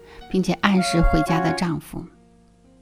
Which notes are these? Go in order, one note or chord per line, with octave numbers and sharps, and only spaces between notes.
C#5 F5
C#4 F4 F#4 C#5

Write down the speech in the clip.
并且按时回家的丈夫，